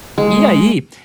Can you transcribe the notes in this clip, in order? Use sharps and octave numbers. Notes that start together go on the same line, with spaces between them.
G#3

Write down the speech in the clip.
E aí